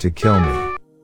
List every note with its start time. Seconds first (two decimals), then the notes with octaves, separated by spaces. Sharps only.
0.22 G#4 E5
0.33 G#4
0.38 D5
0.44 F#4
0.54 F#4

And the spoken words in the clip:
to kill me.